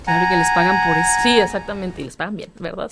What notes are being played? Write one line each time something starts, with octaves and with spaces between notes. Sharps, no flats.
F#5 G#5 A#5